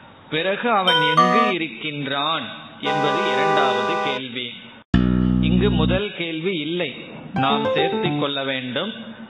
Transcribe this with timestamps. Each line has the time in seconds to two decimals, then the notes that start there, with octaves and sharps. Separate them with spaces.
0.88 B4 G7
1.17 B3 D#5 D6
2.85 G#3 G4 B4
4.94 B1
7.36 G5
7.50 A3
7.65 C5
7.78 G4
7.92 A3
8.05 D3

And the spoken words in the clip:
பிறகு அவன் எங்கு இருக்கின்றான் என்பது இரண்டாவது கேள்வி. இங்கு முதல் கேள்வி இல்லை. நாம் சேர்த்தி கொள்ள வேண்டும்.